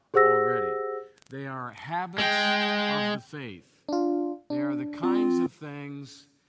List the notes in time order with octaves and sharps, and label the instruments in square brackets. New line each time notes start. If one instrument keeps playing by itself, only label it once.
[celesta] G4 G#4 C5 F#5 E6 A#6
[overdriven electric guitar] G#3 [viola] G5
[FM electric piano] D4 F4
D4
[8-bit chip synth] C4 F4